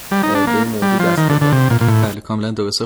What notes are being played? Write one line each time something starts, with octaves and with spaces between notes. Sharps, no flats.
G3
D#4
D4
A#3
G3
F3
D#3
D3
D3
C3
A#2
A#2
A2